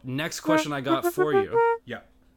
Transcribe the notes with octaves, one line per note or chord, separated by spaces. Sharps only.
D#4
E4
F4
F#4
G4
A#4